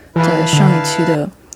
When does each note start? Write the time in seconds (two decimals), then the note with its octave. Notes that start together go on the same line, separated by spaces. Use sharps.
0.16 E3 E4 B4 F5 A5
0.53 D3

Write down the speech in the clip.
在上一期的